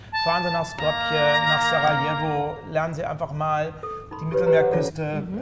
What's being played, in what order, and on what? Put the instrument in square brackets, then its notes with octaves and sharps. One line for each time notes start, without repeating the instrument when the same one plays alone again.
[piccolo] A5
[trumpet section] A#3 [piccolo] A#5
[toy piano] A4 D#6
D#4 B5 C6
G4 B4 C#5
G4 B4 D#5 A#5
G#4 C5 C#5 F5 F#5
C#4 D#4 F4 A4 C#5 D5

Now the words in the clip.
Fahren Sie nach Skopje, nach Sarajevo, lernen Sie einfach mal die Mittelmeerküste mhm.